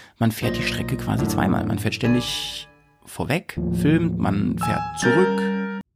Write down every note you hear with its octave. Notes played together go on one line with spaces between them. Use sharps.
B1 A#2 C5 D#5
F#2 A2 D3
A1 D3 D5 G#5 B5
D#2 A2 F3
G#5 E6
G3 C#4 A#4 G6 A6